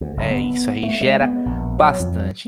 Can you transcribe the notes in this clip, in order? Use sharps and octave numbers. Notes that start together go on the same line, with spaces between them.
D2
F#1
B3
A3
G#3
B3
A#1
F#3
F2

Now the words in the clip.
é isso aí, gera bastante.